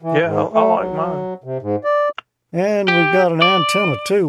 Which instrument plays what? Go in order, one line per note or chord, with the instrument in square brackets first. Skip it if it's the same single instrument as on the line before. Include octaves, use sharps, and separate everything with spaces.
[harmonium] E3
G#2
A3
F#3
C3
G#2
D5
[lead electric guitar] G4
D5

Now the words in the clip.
Yeah, I, I like mine. And we've got an antenna too.